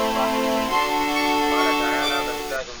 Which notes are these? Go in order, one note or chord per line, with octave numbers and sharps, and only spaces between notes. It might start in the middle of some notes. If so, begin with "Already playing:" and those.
Already playing: A3 C4 E4
D4 F#4 A4 C6
C#6
C#6
D6